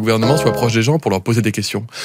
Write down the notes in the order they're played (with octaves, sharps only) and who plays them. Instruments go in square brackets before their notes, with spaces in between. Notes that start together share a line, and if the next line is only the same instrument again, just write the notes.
[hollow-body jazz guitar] C#2 [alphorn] G#3 [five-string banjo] E4 [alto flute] C5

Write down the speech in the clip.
gouvernement soit proche des gens pour leur poser des questions.